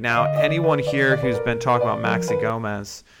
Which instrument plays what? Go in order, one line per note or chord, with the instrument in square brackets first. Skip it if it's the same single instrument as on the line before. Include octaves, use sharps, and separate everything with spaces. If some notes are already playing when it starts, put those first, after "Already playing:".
[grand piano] F5
[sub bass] D3 [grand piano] D#5
[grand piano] D#5
D5
B4
[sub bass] D3
[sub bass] D#3 [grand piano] D5
[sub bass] D3
[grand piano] D5
[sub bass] B2 [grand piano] B4
[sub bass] A#2 [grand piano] A#4
[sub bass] B2
[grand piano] B4
D5
[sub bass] F#3 [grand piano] A#4
[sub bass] F3
[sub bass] D#3 [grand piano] B4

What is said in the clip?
Now, anyone here who's been talking about Maxi Gomez,